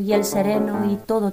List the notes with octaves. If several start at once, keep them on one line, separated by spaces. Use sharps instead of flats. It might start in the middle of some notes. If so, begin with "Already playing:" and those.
G#3 C#4 F#4 A4
D3
G#3 C#4 F#4 A4
A2